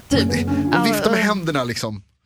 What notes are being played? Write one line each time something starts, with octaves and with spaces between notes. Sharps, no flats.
F#1 C#4
B3
D3 C#4
F4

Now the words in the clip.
Typ. de, de viftar med Ja, händerna liksom.